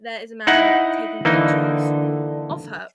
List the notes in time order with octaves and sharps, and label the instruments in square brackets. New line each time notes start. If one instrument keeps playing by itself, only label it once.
[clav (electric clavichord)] D#4 E4 F#5
[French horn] D3 [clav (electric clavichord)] E3 A#3 D#4